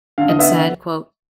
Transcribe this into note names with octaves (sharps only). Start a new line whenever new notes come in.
D3 F5
D#5
B3 E5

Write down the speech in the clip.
and said, quote,